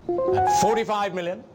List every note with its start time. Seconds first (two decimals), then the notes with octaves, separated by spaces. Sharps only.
0.09 F4
0.18 C5
0.28 F#4
0.37 F#5
0.47 G#5